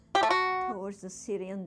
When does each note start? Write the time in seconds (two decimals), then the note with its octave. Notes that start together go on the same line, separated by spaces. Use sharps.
0.15 G4
0.23 A3
0.30 F#4